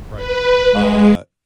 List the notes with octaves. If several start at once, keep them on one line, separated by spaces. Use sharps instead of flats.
B4
G#3